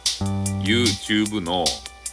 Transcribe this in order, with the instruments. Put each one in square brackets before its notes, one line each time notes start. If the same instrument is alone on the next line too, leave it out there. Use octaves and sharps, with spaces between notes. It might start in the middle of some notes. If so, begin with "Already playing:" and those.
[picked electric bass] G2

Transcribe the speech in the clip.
YouTube の、